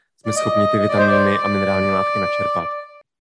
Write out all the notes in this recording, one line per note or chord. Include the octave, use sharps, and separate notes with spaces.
D5
D#5
D#5
D5
C5
D5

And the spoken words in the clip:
jsme schopni ty vitamíny a minerální látky načerpat.